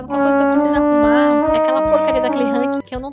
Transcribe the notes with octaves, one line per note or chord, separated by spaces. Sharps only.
C#4
D4
D#4
C#4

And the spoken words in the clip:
A única coisa que eu preciso arrumar é aquela porcaria daquele ranking que eu não